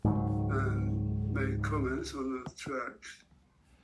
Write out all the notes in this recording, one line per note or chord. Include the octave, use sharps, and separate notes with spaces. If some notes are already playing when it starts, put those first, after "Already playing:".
C#2 G#2 D#3 F#3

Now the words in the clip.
and made comments on the tracks.